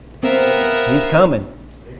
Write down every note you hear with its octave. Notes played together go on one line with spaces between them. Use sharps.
B3 C4 A#4 E5 F5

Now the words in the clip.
He's coming.